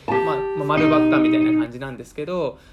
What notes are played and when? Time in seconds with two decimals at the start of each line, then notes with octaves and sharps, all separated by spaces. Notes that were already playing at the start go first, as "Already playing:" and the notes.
0.08 G4 A5
0.77 B2 D#4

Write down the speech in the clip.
まあ、まあ、丸ばっかみたいな感じなんですけど、